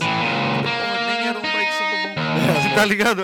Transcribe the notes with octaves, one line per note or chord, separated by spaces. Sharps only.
A2 E3
C#2 A#2
A#3
D#4
D#2
D#2 G#5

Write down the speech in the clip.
assim. Falei, porra, nem era um bike super bom. É, tá ligado?